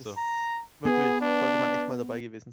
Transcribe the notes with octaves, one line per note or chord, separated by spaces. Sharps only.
A#5
B3 G#4
D4